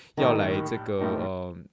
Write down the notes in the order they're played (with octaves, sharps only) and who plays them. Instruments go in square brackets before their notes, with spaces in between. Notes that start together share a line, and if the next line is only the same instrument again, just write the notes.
[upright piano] A#1 A2 A3 D#4 G4 [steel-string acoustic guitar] D#3
[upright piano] A#1 A2 A3 D#4 G4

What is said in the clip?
要来这个呃